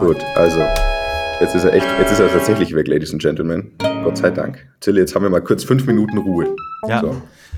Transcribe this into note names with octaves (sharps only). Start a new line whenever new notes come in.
C#4 G#5
C#2 E5
G3 A3 C#4
A2 C#3 F#3 A#4 D#5
F4
G#5
G4
E6
A3
C3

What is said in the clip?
Gut, also, jetzt ist er echt, jetzt ist er tatsächlich weg, Ladies and Gentlemen. Gott sei Dank. Tilly, jetzt haben wir mal kurz fünf Minuten Ruhe. Ja. So.